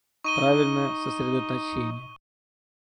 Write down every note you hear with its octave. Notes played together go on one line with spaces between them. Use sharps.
D#4 C#6 D#7 G7